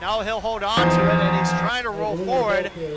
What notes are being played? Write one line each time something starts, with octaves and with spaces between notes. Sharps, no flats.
E2 F3 D#4 C5 D#6 A6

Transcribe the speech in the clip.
Now he'll hold on to it, and he's trying to roll forward.